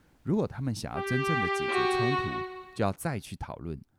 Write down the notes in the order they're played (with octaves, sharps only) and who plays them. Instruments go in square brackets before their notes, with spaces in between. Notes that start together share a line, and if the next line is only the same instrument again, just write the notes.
[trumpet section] G4
[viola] F#4